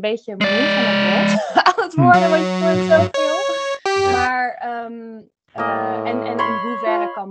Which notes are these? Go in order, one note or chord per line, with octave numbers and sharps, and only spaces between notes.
G#3 D5
F#3
C#5
G4
A2 A#3 D#5
C#5 B5 C6
F4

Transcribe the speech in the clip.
beetje moe van dat woord aan het hm. worden, want je hoort het zoveel. Ja. Maar um, uh, en, en in hoeverre kan